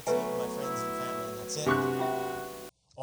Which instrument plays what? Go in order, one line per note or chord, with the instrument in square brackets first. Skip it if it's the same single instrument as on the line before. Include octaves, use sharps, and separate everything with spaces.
[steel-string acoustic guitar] F#3 A3 B3 [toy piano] B4 E5 G#5
[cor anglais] E4
[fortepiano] C3 C#6 F#6 [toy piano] D4 G#4 C6 [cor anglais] F#4
[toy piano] C#4 F4 E5